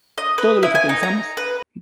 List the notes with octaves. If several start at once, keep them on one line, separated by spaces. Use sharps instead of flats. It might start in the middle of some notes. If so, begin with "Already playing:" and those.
D#5
B4
E4
G#5
D#4
A#5
B4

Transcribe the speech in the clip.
Todo lo que pensamos